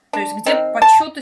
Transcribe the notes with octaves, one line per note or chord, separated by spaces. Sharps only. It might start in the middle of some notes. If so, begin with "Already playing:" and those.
D4
D#3 C4
A5